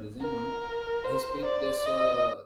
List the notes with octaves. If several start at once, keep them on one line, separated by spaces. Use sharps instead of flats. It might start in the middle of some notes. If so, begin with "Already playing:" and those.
A#4
C5
D5
D#5